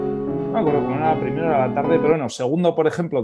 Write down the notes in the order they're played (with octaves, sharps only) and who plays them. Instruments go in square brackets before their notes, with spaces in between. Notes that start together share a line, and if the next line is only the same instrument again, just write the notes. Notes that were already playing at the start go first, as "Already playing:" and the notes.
Already playing: [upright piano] C#3 G#3 F#4
C#3 E3 G#3
B2 F#3 F#4
C#3 G#3 G#4
B2 G#3
C#3 G#3 B3 B4